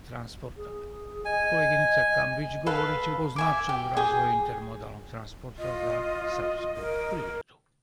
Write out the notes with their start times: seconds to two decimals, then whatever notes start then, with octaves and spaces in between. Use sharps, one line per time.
0.57 G#4
1.25 D#5 G#5
2.66 A4 B4 F5
3.36 E5 G#5 D6
3.69 G4
3.97 G#4 G5
5.58 F4 D#5
6.77 A#4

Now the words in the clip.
transporta. Koleginica Kambić govorit će o značaju razvoja intermodalnog transporta za srpsku privredu.